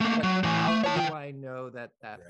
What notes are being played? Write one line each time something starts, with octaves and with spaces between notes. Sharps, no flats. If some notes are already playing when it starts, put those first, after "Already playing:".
A3 A#3
F#3
A2 E3
A3
C#5 A5
D#3 G5